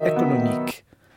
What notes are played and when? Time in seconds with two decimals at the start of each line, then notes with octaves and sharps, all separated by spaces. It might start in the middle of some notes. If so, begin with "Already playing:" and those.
Already playing: D#3 F#3 D#5 E5
0.16 B3